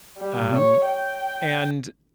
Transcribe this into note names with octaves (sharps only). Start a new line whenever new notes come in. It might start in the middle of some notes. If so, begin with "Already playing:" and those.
G3
C#5
G5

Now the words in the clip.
Um, And